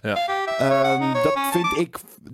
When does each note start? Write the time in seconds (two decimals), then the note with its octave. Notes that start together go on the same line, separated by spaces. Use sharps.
0.16 F5
0.28 G4
0.47 E5
0.70 C#5
0.84 F#5
1.01 D#4
1.15 C#5
1.36 C#4
1.52 A5
1.64 D6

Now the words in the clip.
Ja. Ehm, dat vind ik.